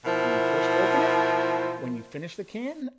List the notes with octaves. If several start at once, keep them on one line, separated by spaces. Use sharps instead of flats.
B2 F3 E4 A#4